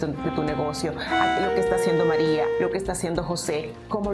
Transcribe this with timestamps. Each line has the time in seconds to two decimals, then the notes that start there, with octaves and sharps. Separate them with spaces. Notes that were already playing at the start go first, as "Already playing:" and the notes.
0.15 C4
1.07 E4 F#5
1.45 A#4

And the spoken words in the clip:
de tu negocio, a lo que está haciendo María, lo que está haciendo José, cómo